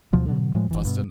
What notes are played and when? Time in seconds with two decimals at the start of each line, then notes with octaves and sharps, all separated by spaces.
0.13 D2 B2 F3 F#3
0.28 B2 D3 F#3
0.55 A2 F3 G#3
0.71 G1 E3
0.85 G2 B2